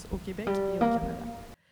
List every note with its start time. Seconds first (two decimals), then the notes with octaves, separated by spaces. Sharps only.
0.12 F3
0.47 G3
0.81 A#3
1.02 A#3